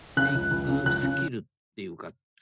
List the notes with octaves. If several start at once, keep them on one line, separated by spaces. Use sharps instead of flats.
C#3 F#6
C#2
C#2
C#3
C#2 F#6
C#3